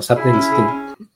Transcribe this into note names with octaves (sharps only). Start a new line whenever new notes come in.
E4 G#4
C#4
G#4
C#4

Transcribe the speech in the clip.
Something, something